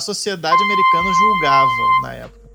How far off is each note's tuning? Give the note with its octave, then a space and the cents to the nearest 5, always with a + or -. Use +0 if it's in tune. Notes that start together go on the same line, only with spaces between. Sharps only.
C6 -5